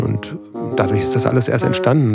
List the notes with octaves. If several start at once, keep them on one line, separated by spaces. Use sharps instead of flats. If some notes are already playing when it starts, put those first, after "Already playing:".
Already playing: G#2
A#2
C3
F#3